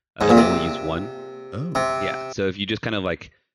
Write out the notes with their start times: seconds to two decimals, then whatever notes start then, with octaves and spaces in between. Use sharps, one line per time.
0.21 G#2
0.30 A#2
0.37 C3
1.75 C3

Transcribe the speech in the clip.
Uh, it'll only use one. oh Yeah. So if you just kind of like